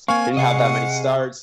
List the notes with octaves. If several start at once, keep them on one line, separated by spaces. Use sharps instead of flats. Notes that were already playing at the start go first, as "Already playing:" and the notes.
A#3 C4 F5 G#5 C#6
C3 G#4 D#5 F#5